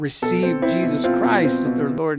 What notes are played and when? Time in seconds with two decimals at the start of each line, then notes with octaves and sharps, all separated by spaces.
0.22 B2 A4
0.43 C4
0.62 C4 E4
0.83 B2
1.04 C4 F4
1.24 B2
1.45 C4
1.65 B2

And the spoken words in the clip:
received Jesus Christ as their Lord